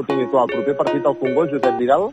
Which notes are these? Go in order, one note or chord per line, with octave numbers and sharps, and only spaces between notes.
C#4 F4
G#4 C#5
D#4 F4
G#4 C#5
F4 G4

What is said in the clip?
ho tingui clar, el proper partit al Congo, Josep Vidal,